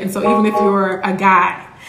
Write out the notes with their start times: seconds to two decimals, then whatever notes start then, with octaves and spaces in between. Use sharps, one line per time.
0.22 G4 A#4 D#5 G#5 C#6
0.53 G4 A#4 D#5 G#5 C#6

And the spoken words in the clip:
And so even if you're a guy,